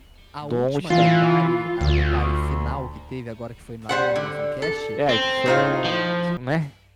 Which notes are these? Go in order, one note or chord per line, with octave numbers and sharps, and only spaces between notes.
E3 F4
D2
G3 C5 F#5
D3
A4
C4
A2 D#4 F4
F3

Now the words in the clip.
A última também. Depare, a Depare final que teve agora, que foi lá no, na Fancast, É, que foi um. né?